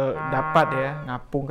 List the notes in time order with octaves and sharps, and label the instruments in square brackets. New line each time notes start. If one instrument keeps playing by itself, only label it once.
[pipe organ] D#3